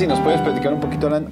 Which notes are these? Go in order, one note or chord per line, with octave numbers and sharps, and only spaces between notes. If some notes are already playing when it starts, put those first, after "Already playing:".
Already playing: D#2
G3 G5
D3 F#5
B3 F#5
D3
D#2